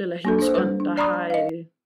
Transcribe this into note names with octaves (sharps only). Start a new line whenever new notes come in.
A#3 D4 A4
D4 C5
G3 B4
D4
D5 A#5 B5 C#6 D#6
D#5 F5